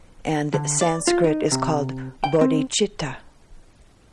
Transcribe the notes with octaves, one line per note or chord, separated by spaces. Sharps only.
D3
D5
F4
D#4
C3
G5
C4